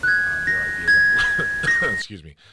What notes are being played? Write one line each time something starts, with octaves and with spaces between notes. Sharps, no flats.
F#6
G#6
A#6
G#6
A#6